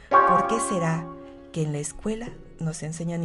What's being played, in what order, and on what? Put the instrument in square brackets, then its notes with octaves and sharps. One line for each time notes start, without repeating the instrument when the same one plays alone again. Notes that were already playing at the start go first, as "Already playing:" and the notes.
[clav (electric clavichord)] C#4 F4 G4 C#5